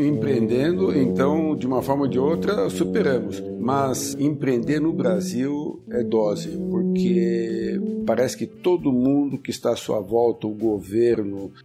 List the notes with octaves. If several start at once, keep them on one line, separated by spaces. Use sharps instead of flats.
A2
F#2
E2
F#2
F#2
G2
A2
C#3
E3
F#3
A3
E3
F#3
G3
A3